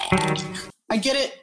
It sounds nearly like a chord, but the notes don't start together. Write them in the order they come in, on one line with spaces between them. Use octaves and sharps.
F#3 G3 D#3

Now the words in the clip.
I get it.